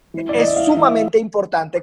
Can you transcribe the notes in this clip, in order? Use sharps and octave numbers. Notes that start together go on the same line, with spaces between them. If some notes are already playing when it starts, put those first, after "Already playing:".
E3
D5
E3 D#5
E5
E3 F5
E3 E5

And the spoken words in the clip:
es sumamente importante.